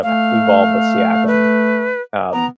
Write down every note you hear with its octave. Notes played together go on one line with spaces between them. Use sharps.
A3 F5
B4
B3 A#5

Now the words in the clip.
of evolve with Siakam um,